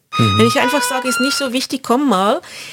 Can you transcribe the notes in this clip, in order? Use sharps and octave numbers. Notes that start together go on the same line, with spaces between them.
D#6
B4
F6